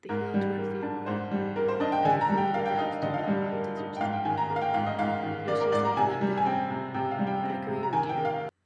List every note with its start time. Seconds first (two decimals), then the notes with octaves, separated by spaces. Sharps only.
0.09 G#2 A#4
0.34 G3
0.58 A#3
0.82 D4
1.06 G#2 C5
1.31 G3
1.56 A#3 A#4
1.68 C5
1.80 D4 D#5
1.92 G5
2.05 D3 G#5
2.21 A#5
2.30 G3
2.38 G5
2.54 A#3 F5
2.66 G5
2.77 D#4 F5
3.02 D3 D#5
3.14 F5
3.24 G3 D#5
3.52 A#3
3.77 D#4
3.97 G5
4.01 G#2 F5
4.13 G5
4.25 D#3 G#5
4.38 A#5
4.50 A#3
4.56 F5
4.62 G5
4.74 G#2 F5
4.86 D#5
4.99 G#2 F5
5.23 D#3
5.48 A#3 D5
5.61 A#4
5.72 G#2 D5
5.85 A#5
5.97 C3 G#5
6.21 G3
6.38 G#5
6.45 C4 G5
6.71 C3
6.94 C3 G5
7.11 F5
7.19 G3
7.27 G5
7.43 C4
7.68 C3
7.83 A#5
7.93 D#3 G#5
8.09 G5
8.17 A#3
8.25 F5